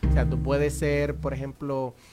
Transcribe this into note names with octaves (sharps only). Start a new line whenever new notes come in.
C2 D#3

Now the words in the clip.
Sea, tú puedes ser, por ejemplo,